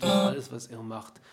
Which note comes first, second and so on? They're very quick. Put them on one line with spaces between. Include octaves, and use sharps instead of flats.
F3 G#3 G3